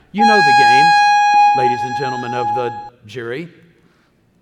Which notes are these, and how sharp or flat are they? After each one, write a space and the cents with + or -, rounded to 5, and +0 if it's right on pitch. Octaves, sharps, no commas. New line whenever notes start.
G#5 -10
G#5 +5